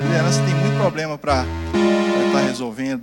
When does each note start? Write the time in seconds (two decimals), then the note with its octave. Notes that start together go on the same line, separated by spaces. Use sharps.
0.01 C#3 A3
1.30 E2
1.74 G3 G#3 F4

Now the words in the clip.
A liderança tem muito problema para estar resolvendo